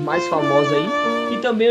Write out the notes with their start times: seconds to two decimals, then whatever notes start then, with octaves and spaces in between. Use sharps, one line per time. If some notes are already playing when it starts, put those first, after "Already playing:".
Already playing: F4
0.10 F4 C5
0.32 D4
0.41 E4 D5
0.73 D4
0.88 D5
1.04 A#3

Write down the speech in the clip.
mais famosos aí, e também